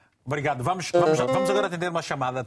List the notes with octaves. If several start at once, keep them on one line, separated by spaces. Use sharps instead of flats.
F3
D#3
B2
C4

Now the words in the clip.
Obrigado. Vamos, vamos, vamos agora atender uma chamada.